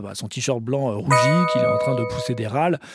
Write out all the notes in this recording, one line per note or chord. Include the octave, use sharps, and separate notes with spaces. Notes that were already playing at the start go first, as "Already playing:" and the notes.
B4 D#5 C#7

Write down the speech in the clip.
bah, son t-shirt blanc euh, rougi, qu'il est en train de pousser des râles.